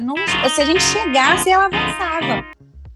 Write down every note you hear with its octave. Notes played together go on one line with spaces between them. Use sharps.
E4
F#2 C#3 F#3 D#4 F4
D4
D#4
D#4
F#2 C#3 F#3 D#4 F4
F2 D3 F3 G#3 B3
F2 D3 F3 G#3 B3 D#4 F4
C3 D#3 G3 A#3